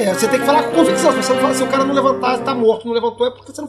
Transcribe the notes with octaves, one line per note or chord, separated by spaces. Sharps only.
C3 C#4
E3
A#3
A#3
E3 C4
G3
G3
G3
C3
C3
A#3
G3
C3
C3
A#3
C3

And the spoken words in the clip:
é, Você tem que falar com convicção. Se, fala- se o cara não levantar, tá morto, não levantou, é porque você não